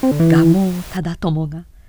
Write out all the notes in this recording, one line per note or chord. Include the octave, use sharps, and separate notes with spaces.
C4
D3
E3